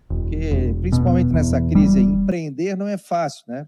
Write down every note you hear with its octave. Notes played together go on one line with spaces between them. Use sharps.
E1
E1
B2
E2
E1 G3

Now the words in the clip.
que principalmente nessa crise, empreender não é fácil, né?